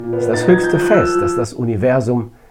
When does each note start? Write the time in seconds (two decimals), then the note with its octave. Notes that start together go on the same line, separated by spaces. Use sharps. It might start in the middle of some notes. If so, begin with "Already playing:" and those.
Already playing: A#2
0.13 B3
0.34 D#4 A6
0.49 G#6
0.54 F3
0.64 G6
0.74 F3
0.79 F#6
0.94 F3 E6
1.15 F3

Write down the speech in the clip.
ist das höchste Fest, das das Universum